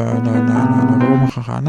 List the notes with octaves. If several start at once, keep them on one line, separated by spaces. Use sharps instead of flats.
B3
B3
C3
B3
C4